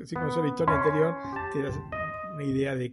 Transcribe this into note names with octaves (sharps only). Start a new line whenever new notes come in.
B3
C#4 C6
G4 A5
D#5